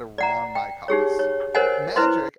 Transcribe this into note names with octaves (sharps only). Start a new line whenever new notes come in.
D5 F#5 A#5
G5
D#4 G4 G#4 C#5
C#5
A#4 C5 C#5 D#5 F#5 G#5
E4 B4 C5 D#5 C6